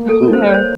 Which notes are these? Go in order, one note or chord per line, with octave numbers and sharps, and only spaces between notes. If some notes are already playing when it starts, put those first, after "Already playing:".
Already playing: A#3
A4
A#4
C5
B4
C#5
C5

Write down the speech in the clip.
Cool, cool evet.